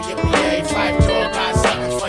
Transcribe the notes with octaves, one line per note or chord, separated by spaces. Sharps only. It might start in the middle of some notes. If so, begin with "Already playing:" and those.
Already playing: A3
G#2
E4
G#2 D4
D#4
G#2
D#4
A3 D4
A3
A3
A3
B2
B2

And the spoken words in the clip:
yippee yay. Phife Dawg got something for